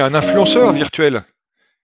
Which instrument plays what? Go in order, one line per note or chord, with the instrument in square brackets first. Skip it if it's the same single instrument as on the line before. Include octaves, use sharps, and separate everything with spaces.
[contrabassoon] F#2 [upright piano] D#5
[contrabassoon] G#2
C#3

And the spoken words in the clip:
un influenceur virtuel.